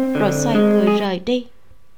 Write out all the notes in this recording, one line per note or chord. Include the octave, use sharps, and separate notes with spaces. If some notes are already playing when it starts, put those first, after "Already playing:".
Already playing: C4
D3
G#3
G#4